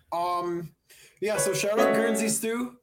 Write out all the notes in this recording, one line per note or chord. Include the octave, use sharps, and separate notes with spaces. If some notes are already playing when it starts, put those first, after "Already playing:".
B4 C#5
A3 C#4 F#4 C#5 D#5 E5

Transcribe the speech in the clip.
Um yeah, so shout out Guernsey Stu.